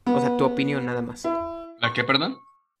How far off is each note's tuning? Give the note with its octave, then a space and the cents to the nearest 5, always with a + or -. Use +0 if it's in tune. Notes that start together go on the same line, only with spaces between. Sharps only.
B3 -25
E4 +25
C#6 -25